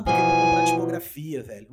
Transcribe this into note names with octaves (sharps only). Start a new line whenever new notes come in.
B2 E3 F3 G#5